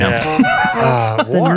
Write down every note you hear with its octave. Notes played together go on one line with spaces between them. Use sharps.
D#3
F#5
A#3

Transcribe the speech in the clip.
Yeah. Uh, the warm.